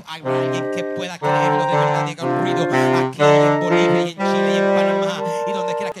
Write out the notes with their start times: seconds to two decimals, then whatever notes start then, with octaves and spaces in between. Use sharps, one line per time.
0.24 C3 D4 G4 C5 D#5
1.22 D3 C5 G5 A#5
1.72 D3
2.22 C3 D4 F4 C5 F5
2.71 C3
3.20 D3 D4 A4 D#5 A#5
3.69 F3
4.19 G3 F4 C5 D#5
5.17 A#4 D5 A5 C6